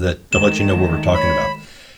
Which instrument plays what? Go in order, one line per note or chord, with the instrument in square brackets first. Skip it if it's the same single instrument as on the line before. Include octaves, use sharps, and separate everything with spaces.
[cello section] D#3 G#3 A3 [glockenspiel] E7
[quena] C#5 [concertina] B5